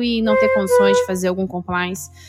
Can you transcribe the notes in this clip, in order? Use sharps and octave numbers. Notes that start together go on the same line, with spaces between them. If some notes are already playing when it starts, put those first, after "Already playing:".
C5
B4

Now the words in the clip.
e não ter condições de fazer algum compliance,